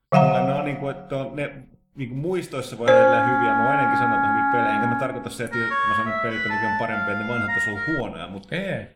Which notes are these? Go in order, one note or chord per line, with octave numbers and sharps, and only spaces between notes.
D3 F#3 F5 F#5 A#5
C#4 C5
A#4
C#5
E5
B4
A5
F5
A#5
A#4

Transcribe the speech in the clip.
mulle ne on niinku, että on, ne niinku muistoissa voi olla edelleen hyviä, mä voin ennenkin sanoa, että on hyviä pelejä, enkä mä tarkoita se, että kun mä sanon, että pelit on nykyään parempia, että ne vanhat ollut huonoja, mutta Ei.